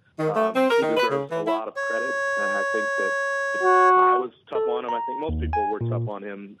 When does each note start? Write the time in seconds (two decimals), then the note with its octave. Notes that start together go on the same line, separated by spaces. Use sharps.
0.19 D#3
0.36 A3
0.55 C4
0.70 A#4
0.82 D#3
0.97 B4
1.10 C#3
1.31 E3
1.47 E4
1.76 C#5
3.63 F#4
4.55 A4
4.89 A#5
5.29 D#2
5.53 G#5
5.81 A#2